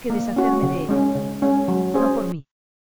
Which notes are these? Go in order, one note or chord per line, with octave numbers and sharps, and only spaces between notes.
A#3
C#4 F#4
C#3
G#3 C#4
C#3
G#3 C#4
F#3
C#4 G#4 C5